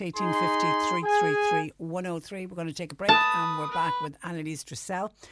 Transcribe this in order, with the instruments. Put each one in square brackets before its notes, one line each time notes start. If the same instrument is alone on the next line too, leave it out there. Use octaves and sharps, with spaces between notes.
[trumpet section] D#4 G#4 C6
G#4 G#5
[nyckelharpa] B4 D#6 [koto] A5
[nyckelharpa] B4